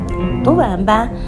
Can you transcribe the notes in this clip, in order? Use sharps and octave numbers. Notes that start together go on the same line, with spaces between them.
F2
F3
F#3
B2